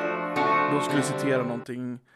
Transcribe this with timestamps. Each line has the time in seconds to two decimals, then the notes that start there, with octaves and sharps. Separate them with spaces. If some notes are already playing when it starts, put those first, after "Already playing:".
Already playing: F3 A3 D4 F#4
0.36 F3 A3 D4 F#4
0.89 D3 G3 C4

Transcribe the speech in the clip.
De skulle citera någonting